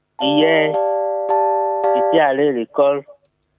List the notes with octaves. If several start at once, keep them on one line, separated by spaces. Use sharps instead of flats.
G4 D5 F5 A5
G4 D5 F5 A5
G4 D5 F5 A5
G4 D5 F5 A5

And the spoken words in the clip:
Hier, j'étais allé à l'école